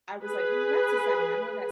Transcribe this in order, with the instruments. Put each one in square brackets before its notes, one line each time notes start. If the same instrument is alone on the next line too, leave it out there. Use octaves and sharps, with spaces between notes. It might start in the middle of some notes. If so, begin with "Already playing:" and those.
[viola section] G#4 B4